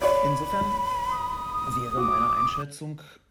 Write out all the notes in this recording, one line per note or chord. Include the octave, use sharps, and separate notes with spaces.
C#5 D5 B5
D#6
F#4 D6